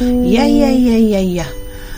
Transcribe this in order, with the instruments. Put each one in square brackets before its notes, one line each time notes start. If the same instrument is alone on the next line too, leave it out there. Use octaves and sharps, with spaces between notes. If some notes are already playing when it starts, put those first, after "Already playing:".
Already playing: [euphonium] B3
A#3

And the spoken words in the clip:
いやいやいやいやいや